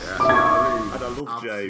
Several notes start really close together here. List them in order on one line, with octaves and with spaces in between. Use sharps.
D6 E5 G#6 C#6